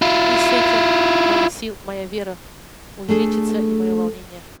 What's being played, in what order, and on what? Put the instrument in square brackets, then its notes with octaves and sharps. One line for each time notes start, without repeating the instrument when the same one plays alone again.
[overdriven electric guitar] E4 F4
[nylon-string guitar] A3 D4 G#4 A4